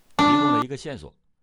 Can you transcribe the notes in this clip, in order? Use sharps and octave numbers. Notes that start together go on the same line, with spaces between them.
D4